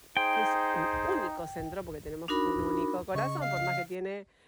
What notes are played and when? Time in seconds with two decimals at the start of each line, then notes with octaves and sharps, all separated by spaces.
0.17 D#4 G#4 C5 G5
2.28 D4 D#4 F#4 A#4 B5
3.15 C#3 D#5 C#6
3.41 F5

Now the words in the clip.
que es un único centro, porque tenemos un único corazón, por más que tiene